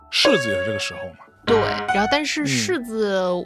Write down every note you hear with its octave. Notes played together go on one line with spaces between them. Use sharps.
C#5
G#2
F#5